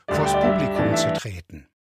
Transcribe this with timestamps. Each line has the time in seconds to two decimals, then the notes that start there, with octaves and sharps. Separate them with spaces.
0.08 D2 D3 G3 D5
0.26 G5
0.34 D5
0.43 G2 G3 E5
0.76 G2 E3 A3 D5
0.93 E5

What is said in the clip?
vors Publikum zu treten.